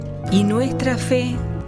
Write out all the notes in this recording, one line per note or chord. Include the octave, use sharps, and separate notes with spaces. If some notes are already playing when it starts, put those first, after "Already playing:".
Already playing: G2 D3 D5
A2 E3 F#5
A2 E3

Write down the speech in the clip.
Y nuestra fe